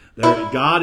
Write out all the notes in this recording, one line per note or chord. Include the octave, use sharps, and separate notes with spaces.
E4